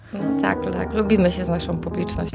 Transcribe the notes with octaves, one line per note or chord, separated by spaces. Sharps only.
D#3 C#4 C#5
D#2 B3 B4
D#2 A#4
D#2
E1
E2
G#3 G#4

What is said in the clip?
No tak, tak. Lubimy się z naszą publicznością